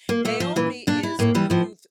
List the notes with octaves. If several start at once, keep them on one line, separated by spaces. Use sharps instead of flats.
A#3
A#2 A3
F3
A#2 E3
A#2 D4
E4
A2 A#3
E3 G3
A2 F3